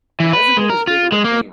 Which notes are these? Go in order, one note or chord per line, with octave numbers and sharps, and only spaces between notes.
E3
B4
G#3
A#4
F4
G#3
A#3